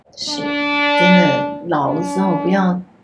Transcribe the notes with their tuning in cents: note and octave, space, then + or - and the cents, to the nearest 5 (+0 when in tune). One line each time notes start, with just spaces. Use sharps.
D4 -20
D4 -45